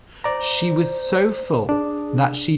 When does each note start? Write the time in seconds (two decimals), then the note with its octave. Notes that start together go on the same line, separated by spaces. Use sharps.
0.24 C5 D5 A#5
1.69 D4 G#4